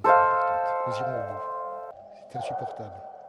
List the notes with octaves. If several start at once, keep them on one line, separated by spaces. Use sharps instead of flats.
A4 C5 D#5 F5